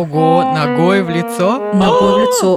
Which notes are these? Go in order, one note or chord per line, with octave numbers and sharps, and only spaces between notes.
C4
B3
A#3
G#3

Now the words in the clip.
Ого, ногой в лицо? Ногой в лицо.